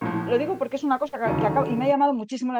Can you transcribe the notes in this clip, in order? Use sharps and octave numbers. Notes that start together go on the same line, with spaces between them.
A#1 A2 F3 A#3
D#2 C#3 F3 F#3
D#3
D3
D3
C#3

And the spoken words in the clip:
lo digo porque es una cosa que, que acabo- y me ha llamado muchísimo la